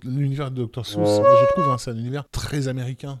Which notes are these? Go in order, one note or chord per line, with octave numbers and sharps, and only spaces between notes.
G#2
C#5
C#5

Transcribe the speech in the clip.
L'univers de Dr. Seuss, moi je trouve, hein, c'est un univers très américain.